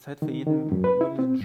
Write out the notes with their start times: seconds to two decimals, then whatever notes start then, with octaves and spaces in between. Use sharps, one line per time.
0.22 D#3
0.47 D#3
0.72 F#2
0.84 B4
1.01 E4
1.19 C4